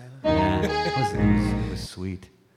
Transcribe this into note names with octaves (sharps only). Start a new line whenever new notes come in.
D#2 D#3 D#4
G#4
A#1 G#2 D#3